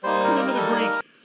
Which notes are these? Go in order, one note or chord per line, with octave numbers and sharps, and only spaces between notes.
G3 A#3 D#4 C5
A#4
G3 A#3 D#4 A#4
A4
A#4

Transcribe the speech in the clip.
and then to the Greek.